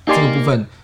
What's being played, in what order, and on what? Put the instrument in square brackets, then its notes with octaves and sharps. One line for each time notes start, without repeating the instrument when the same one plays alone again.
[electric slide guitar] A#3 [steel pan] D#4 G4 D5 G#5 C6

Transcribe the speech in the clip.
这个部分